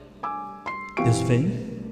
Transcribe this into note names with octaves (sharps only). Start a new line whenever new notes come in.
G#5 D6 E6
C6 C7
E3 C4 G4 F5 C#6 D7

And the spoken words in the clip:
Deus vem